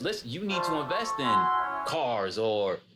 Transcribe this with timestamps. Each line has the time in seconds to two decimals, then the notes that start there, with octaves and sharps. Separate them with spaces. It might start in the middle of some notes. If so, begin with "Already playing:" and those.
0.48 G3 A3 F4 C5
0.85 A4 C#6
1.21 E4 F#4 G#5 C6
1.58 C#4 E4 C#5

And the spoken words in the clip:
Let's you need to invest in cars or,